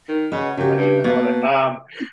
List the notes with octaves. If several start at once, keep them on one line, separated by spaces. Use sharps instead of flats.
D#3
C#3 F#4 B4 D#5
F#2 C#3 G4
G2
B2 A#3 A5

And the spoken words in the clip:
a legend. I love it. Um,